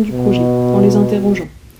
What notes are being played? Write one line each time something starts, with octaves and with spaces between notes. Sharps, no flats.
B2